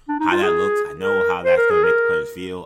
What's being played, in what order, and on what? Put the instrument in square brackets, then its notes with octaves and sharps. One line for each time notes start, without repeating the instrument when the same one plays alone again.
[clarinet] D4
D#4
F4
G#4
A#4
C5
A#4
G#4
A#4